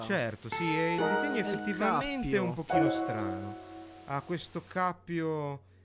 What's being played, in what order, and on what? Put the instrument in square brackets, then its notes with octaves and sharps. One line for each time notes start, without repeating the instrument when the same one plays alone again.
[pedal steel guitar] A4
[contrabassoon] G#2 [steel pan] G#4 A#4 D#5 [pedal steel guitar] F#5
[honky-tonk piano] E4 F#4 C5 C#5 D#5 F#5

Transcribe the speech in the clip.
Certo, sì, e il disegno È effettivamente è un pochino strano. Ha questo cappio